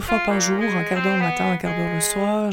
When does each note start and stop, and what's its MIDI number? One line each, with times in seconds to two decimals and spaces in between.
0.08 0.24 65
0.28 0.56 46
0.58 0.94 56
0.95 1.19 60
1.20 1.54 59
1.65 2.32 56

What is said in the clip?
fois par jour, un quart d'heure le matin, un quart d'heure le soir.